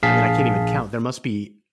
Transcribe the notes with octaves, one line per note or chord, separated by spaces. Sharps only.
A#1 G#4 F5 A5 B6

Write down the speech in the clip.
I mean, I can't even count. There must be.